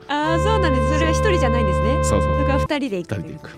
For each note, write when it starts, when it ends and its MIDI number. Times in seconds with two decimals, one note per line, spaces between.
0.25 2.63 38
0.25 2.63 72